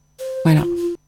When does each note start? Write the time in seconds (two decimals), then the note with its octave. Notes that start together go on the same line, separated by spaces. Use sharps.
0.19 C5
0.57 F4
0.76 F4